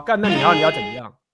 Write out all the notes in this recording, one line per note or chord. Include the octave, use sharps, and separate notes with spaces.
G3
F4
D#4
G#4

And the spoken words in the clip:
干，那你还要你要怎样？